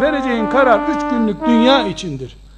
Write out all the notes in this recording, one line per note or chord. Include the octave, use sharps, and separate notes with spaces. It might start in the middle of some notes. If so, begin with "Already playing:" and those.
Already playing: C4
D4
D#4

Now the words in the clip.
vereceğin karar üç günlük dünya içindir.